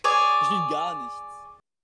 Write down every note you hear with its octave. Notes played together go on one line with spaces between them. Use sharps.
G#4 C#5 D5